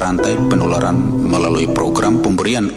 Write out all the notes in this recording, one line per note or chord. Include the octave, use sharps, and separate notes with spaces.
E4 B4
C3
C3
C3
C3
C3
E4
C3
E3 D5
E3
E4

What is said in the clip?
rantai penularan melalui program pemberian